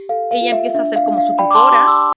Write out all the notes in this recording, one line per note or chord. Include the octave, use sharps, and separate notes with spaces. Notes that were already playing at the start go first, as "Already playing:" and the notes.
Already playing: G4
A4 F5
F5
F4
E5
D4 E5
F5
D4
F5
D5 G5 B5
D6
A5 C6
G4 B5 D6
C6 E6